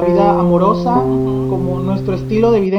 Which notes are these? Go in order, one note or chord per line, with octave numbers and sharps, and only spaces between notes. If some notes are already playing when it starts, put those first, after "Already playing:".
F3
C3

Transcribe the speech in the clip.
vida amorosa, como nuestro estilo de vida